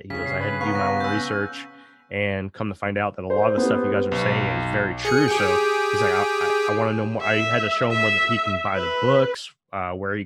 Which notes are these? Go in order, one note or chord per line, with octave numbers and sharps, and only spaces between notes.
C#3 G4 C#5 B6
C7
B4
B3 F5 A#5 C#6 F#6
A#6
C#4 E6 G6
C5
B3 G4
B1
G#4 C#7
G4 G#4 G5
E5
E5
B4